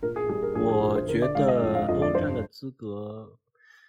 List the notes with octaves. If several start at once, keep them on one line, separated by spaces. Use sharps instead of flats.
A#2 A#4
G#4
G3 G#4
A#4
A#1 G#4
G#4
A#1 G#4
C5
D3 A#4
D5
G#3 F5
D#5
F2
F5
F2 D#5
D5
G2 C5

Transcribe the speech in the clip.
我觉得欧战的资格，